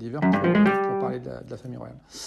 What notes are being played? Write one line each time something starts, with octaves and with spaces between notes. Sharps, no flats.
F#2
G2
F3
G#3
G3